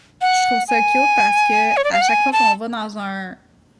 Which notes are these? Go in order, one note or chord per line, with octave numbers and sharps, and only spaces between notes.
F#5
G#5
C#5
D5
F5
F#5
G#5
A5